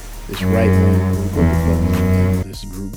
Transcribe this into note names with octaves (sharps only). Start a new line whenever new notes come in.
F#2
E2
F#2